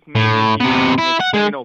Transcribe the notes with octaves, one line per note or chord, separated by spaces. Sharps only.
A2
C3 B3
E4
F#5
G#3